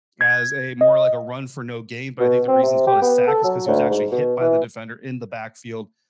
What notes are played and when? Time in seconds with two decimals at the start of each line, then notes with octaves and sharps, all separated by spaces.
0.21 G#6
0.81 D#5
2.20 B2
2.48 C4
2.63 C3
2.87 G4
3.02 B3
3.28 A4
3.44 F#3
3.68 D2
3.89 G#2
4.11 B2
4.40 E3